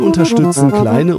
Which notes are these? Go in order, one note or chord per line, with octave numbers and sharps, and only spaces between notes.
E4
E4
A#3
F3
C#3
G#3
A#3